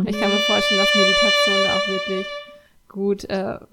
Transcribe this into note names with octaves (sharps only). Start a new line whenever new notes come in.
D5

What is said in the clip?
Mhm. Ich kann mir vorstellen, dass Meditation da auch wirklich gut äh,